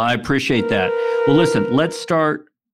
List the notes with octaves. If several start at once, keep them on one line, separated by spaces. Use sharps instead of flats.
A#4 B4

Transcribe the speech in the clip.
I appreciate that. Well, listen, let's start